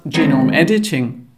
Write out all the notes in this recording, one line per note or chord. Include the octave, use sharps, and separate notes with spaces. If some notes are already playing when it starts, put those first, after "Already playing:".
D#3 G#3 A3 C4 D#4 C#5